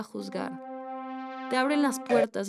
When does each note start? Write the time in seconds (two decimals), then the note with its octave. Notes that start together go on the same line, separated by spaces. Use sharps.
0.19 C4
2.09 D3 C#5 D5 F#5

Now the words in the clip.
a juzgar. Te abren las puertas,